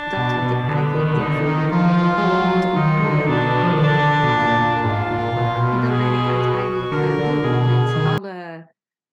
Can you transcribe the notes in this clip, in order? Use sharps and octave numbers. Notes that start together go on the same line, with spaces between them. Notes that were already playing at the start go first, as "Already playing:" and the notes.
Already playing: D4
B2
B2
B2
D3 B3
D#3
B2
D3 D#4
D#3
F3 F4
G#3
F#3
D#3 D#4
D3
B2 D4
F3
D#3
D3 D4
B2
A#2
A#2
A#2
A#2
G#2 F4
A#2
B2
A#2
B2
G#4
F#4
D3 A#4
D3
B2 G#4
D#3